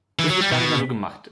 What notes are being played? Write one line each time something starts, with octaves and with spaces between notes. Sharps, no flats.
E3
F#3
G3
B2